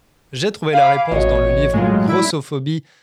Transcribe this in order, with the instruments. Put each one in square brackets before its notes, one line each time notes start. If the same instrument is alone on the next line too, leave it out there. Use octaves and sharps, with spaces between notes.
[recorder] F5 [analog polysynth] G#5 B5 D6
[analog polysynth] A1 [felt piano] F#4 D#5 [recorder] C#5
[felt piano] A2 F#3 [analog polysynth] G#3 F4
[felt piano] D4 [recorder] E4 [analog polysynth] E5 D7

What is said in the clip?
J'ai trouvé la réponse dans le livre Grossophobie